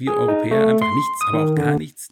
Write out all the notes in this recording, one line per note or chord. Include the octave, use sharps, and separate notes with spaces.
G#4
D#4
A3
C6
D#6
D#3
D3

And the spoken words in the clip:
wir Europäer einfach nichts, aber auch gar nichts,